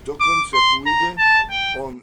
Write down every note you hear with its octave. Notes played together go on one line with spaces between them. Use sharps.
D6
C6
A#5
A5
G5